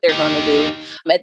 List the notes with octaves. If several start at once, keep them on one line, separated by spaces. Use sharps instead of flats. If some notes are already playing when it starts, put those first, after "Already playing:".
D#4 G4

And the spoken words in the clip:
they're going to do. At